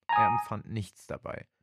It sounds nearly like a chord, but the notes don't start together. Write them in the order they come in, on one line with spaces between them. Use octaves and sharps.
A#5 G#5 D#6